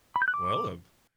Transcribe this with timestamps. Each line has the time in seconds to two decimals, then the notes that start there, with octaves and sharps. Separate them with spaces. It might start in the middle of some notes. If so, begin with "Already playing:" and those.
0.16 B5
0.22 G6
0.28 F#6
0.34 D6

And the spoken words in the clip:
Well, I've